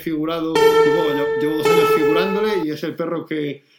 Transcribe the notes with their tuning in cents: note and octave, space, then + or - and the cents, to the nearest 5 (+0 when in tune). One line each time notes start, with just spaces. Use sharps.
A4 +25
A4 -25